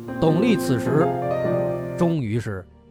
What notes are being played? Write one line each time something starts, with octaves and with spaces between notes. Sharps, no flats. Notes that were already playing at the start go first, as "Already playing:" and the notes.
Already playing: A#2
C4
A#2 F3 C4
C4
C4
C3 F3 G#4
F5
D5
D#5
C3 F3 D5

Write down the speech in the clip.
董丽此时终于是